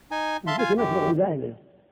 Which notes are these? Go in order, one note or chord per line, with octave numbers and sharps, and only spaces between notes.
D#4 G#5
E5 F5 A5 C6
F4 F5 G#5
F#2 G4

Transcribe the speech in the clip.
الذكر مشروع دائما